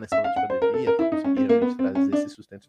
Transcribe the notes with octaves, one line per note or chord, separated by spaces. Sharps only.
E5
F5
F#5
C5
A#4
A4
A#4
E4
D#4
C#4
C4
A#3
B3
C4
C#4
D4